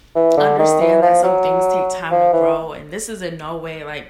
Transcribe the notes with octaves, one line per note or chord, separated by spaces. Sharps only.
E3
D3
D#3
E3
F3
F#3
F3
E3